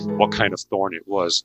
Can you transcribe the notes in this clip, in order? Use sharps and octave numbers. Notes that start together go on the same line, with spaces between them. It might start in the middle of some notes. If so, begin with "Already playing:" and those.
Already playing: G#2 E3 G#3
A4 B4